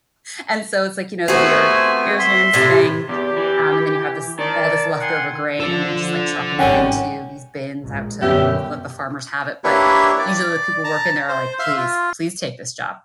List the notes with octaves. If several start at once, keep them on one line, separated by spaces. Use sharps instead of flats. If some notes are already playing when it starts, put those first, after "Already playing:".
A3 B3 C4 F#4 G#5
E5 C6
A2 C3
E2 G4
E3
D#3 D5 A5
F#5 G#5 C6
F3 A4 D5
G#1 D#3 G3 C#4 F#5 G5
A#1 G#2
F#2 B2 D3 G3 B3 C#4 G4 E5
A#3 D4 E4 G4 B4 C#5
D5
A5 A#5
C5
E5 F5 C6
F4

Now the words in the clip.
and so it's like, you know, the beer's beer's doing its thing. Um, and then you have this all this leftover grain and you're just like trucking it into these bins out to let the farmers have it. But usually the people working there are like, please, please take this job.